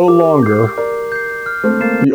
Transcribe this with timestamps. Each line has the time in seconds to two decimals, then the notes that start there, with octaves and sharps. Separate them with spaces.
0.08 G4 A#4 D6
0.43 G6 C7
0.77 A#4 D5 D6
1.12 G6 C7
1.46 F6
1.64 A3 C4
1.80 A#3 A6 C7 E7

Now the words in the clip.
longer the